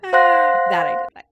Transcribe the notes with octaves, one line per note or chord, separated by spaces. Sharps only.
C5 F5 F#5 C6 F#6 A#6